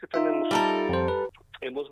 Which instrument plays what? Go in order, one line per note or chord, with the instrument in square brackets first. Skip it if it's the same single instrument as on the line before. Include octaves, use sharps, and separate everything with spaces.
[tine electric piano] D#4 F4 E5
[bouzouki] G3 A4 A#4
[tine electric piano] F2 C5
B4